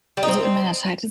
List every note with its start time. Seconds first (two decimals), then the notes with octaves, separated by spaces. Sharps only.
0.17 G3
0.23 D#4
0.28 C4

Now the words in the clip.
so in meiner Scheitel